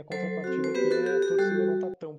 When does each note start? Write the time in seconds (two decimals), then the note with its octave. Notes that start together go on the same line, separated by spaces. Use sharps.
0.12 F#3 A4 C5
0.44 C4 F#4
0.64 C5
0.75 B3 G4 B4
0.91 F#4 A4
1.06 F#4 G4
1.22 G4
1.38 G3 F#4 A4